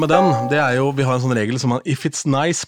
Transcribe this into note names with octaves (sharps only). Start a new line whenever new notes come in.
D4 B4 C#5 G5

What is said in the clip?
med den, det er jo Vi har en sånn regel som er If it's nice,